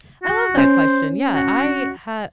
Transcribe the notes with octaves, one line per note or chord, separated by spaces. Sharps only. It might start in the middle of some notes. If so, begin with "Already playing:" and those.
F#4
C#4 C5
F#4